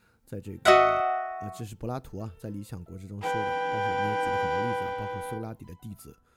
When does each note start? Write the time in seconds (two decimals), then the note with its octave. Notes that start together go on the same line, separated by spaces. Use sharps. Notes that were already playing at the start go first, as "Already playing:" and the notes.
0.65 F#4 D#5 E5 F#5
3.21 B4 G5